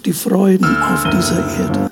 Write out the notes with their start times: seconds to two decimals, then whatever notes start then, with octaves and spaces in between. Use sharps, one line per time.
0.63 D2 E6 F6
0.81 G#5 C6
1.05 F#1 D#7 G7
1.69 G1